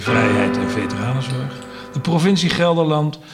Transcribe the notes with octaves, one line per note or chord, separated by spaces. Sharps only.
G#1 G2 B3 G4 F6 D#7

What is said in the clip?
Vrijheid en Veteranenzorg, de provincie Gelderland,